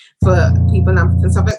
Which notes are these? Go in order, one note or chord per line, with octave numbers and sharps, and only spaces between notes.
F2 A#2 C#3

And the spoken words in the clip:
for people in Lambeth and Southwark.